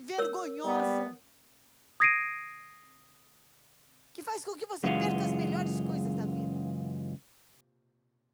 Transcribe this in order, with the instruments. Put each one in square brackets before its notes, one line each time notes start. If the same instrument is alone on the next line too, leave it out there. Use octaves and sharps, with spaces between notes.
[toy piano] A#4 C#5 E6
[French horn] G3 [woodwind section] B3
[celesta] D#6 G#6 A#6 C7 D7 D#7
[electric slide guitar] F#2 C#3 E3 G#3 F4 F#5